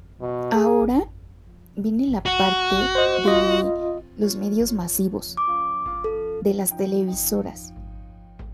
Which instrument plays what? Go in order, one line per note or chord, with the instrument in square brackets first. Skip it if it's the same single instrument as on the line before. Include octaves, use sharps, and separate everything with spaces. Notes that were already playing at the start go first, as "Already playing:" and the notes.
[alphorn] B2
G#4
[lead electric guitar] F#4
[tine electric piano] C5 D#5
F4 D#5
[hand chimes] D6
A4